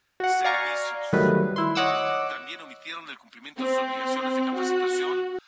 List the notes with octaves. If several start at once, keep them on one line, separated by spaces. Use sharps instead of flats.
F#4 F#5
D5 F5 G#5 A#5 C#6
D#3 F#3 G3 A3 B4
E4 C6
C#5 D#5 F#5 D6 E6
C4
F#4